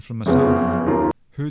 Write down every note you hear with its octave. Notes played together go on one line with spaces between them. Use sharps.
F#1 F2 C#3 F3 B3
D#2 D#3 A#3 F4 A#4